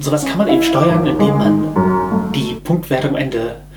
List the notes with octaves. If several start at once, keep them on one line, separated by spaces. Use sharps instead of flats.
C#4
E4
D6
D#2
G#3
D#3
F#2
A3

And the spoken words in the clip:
Sowas kann man eben steuern, indem man die Punktwertung am Ende